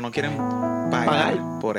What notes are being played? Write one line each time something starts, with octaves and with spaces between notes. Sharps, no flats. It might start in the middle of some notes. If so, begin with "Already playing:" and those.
A2
B3
E4
E3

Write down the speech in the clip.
no quieren pagar, Pagar. por